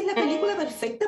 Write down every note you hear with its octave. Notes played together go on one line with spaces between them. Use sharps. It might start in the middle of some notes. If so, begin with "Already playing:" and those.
A#3
G#4
D#4